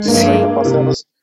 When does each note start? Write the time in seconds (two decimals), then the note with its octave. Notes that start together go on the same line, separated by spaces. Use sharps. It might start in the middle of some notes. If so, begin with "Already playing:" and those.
Already playing: G#3
0.08 G2 A#3
0.65 C3